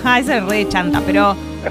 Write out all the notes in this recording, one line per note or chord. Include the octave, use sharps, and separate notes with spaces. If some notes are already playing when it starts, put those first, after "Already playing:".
G4
D4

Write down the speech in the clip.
Ah, esa es re chanta, pero